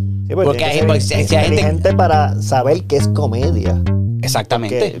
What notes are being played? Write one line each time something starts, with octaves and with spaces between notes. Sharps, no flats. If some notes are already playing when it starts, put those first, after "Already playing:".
Already playing: G2
G#2
G2
G2
G2
G2
G2
F2
G2
G2
G#2
A#2
G2
G#2
G2
F2
F2
G2
A#2
C3